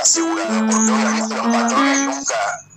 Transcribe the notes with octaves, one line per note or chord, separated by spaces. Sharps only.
E4
A3
A#3
C#4